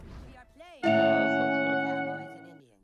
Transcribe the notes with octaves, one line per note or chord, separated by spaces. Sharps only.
D#2 A2 C#4 E4 E5 F#5 F7